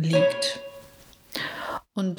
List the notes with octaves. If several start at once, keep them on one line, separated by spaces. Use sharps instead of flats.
C#5 B5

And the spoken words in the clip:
liegt. Und